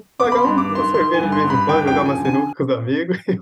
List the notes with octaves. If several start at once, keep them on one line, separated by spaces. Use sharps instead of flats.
B3 D6
B5
C6
G2
D6
D#3
C6
D#3 C6
G#5
G2
C6
G2
B5
D#2 G5
G5
F3
G#5
D3
G#5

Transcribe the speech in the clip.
pra pagar uma cerveja de vez em quando, jogar uma sinuca com os amigos e